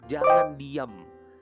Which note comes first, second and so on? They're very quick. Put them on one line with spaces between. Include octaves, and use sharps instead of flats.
C5 D6 D#5 G5